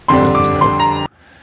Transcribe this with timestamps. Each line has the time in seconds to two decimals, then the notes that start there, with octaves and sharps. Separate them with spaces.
0.08 F2 D3 G3 D4 C6
0.35 D6
0.61 C6
0.79 A#5